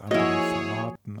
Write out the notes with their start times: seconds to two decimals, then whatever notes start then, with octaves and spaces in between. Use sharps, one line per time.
0.11 F3 A#3 E4 F#4 G#4 C#5 D#5